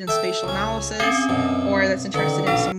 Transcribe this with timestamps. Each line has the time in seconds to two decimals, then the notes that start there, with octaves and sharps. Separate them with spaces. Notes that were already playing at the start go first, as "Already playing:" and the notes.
0.08 A4 E5 G5
0.44 C#2 C#4
1.00 C4 C#4 G#4
1.29 F#2 B2
2.14 D3 D#3 C#4 B4
2.47 B1 D4 F4 A4 F5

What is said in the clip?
in spatial analysis, or that's interested in some